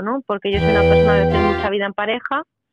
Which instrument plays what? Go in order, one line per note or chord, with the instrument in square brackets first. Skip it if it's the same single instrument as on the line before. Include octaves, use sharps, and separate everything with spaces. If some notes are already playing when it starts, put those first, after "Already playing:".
[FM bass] E2 [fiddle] B4 G5
[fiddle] F4 G4